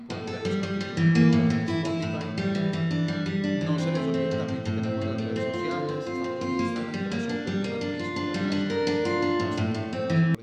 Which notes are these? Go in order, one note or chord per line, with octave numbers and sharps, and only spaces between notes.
A2
A4
G3
G3
G3
E3
A#3
A2
E3
E4
E4
A2
A2
G3
E3
E3
D4
G3
G3
D4
E3
C4
A3
C4
A2
A2
A2
C4
A2
A3
C4
F4
D3
C4
F4
C4
F4
A#3
G4
G3
A#3
D4
G3
A#3
D4
F4
D4
G3
D4
A#4
D4
F4
D4
A2
A2
A2
C4
E3